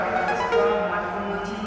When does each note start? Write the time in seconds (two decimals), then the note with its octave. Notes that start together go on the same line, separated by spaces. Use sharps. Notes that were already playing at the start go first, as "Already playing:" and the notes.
0.16 F#5
0.28 G#5
0.40 B5
0.52 A#4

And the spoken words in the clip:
per quest'uomo alcun motivo